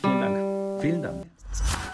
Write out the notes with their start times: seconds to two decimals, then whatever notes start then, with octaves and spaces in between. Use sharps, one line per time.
0.04 G3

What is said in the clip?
Vielen Dank. Vielen Dank.